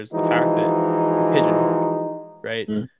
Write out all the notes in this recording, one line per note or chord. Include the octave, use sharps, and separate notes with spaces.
E3 F3 G#3 D#4 F#4